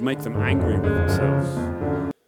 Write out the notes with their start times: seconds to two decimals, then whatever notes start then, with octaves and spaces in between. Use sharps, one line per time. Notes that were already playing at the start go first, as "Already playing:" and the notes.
Already playing: G#3
0.11 D3
0.35 G#2 A3
0.47 F#2
0.59 F2 D3
0.71 F#2
0.84 F#2 G#3
0.96 F2
1.08 F#2 F3
1.20 C#3
1.32 F3
1.56 F2
1.81 F#2 D3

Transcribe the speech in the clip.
make them angry with themselves.